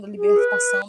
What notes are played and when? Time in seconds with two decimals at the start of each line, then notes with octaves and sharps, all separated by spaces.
0.17 G#4
0.34 B4